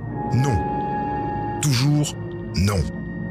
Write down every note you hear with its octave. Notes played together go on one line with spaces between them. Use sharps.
D2 C#3 F#3 G3 G#5